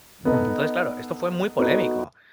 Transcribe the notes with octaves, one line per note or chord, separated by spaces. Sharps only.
B3 D#4 A4 D#5
B3 D#4 F#4 A4